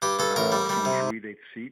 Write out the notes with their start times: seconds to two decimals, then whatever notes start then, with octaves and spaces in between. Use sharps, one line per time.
0.02 G2 G4
0.19 G2 A4
0.36 A1 A#4
0.52 G3
0.69 G3
0.85 C3